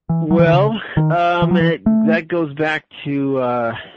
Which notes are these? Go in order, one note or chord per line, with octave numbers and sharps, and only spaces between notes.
E3
F#3
E3
D#3
C#3
D#3
E3
F#3
E3
A3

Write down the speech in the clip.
Well, um, it, that goes back to uh,